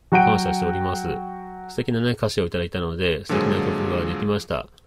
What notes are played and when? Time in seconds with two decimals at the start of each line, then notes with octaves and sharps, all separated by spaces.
0.12 F#3 F#4 F#5 G5 D7
3.29 A#2 D3 F3 F#3 G#3 G#4